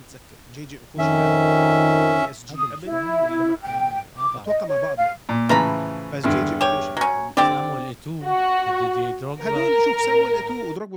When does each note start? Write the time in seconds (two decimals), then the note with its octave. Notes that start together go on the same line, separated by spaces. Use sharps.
0.99 F2 D#3 C#4 E5
2.57 D#6
2.86 E4
3.62 G5
4.15 D6
4.45 D#5
4.68 C#5
4.97 F5
5.29 A#2
5.49 A2 C#3 E3 F3 A#5 B5
6.24 E2 G2 D3
6.61 G4 C#5
6.97 F#3 C#4
7.37 D3 C4 G4 D5
8.25 F#4
9.42 A#4